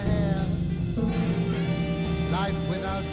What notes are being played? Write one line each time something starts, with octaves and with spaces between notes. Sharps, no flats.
D2 C3 E3 F3
E3 F3 A3 A#3